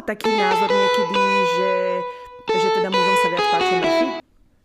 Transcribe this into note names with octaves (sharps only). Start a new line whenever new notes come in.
A4
G#4
A4
B4
B4
A4
B4
G#4
F#4
E4